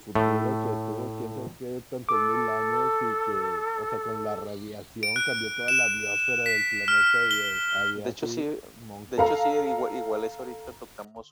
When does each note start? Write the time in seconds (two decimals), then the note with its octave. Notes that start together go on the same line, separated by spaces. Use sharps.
0.15 A2 A3
2.09 A4 D6
5.03 D7
5.16 F#6
5.68 E7
6.46 B6
6.88 F6
7.31 G7
9.18 A4 F5 A#5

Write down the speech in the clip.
futuro, que estuvo quién sabe qué tantos mil años y que, o sea, con la radiación cambió toda la biosfera del planeta y eh, había... De hecho, sí, De hecho, sí, igual, igual eso ahorita tocamos